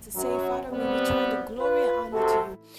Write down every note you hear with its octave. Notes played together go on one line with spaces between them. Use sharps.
F#2 F#3
G3 B3 C4
F4 B4
C3 F#4 A4